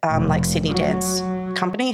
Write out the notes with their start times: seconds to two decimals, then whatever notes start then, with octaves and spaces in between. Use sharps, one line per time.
0.10 F1
0.67 F#3